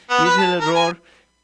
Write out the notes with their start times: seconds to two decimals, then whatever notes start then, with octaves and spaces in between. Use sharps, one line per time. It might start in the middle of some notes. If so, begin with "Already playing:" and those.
0.10 B3
0.25 B4
0.38 A5
0.61 A#4
0.76 G#5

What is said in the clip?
y es el error